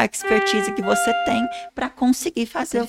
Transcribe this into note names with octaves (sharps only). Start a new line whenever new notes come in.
G4
F5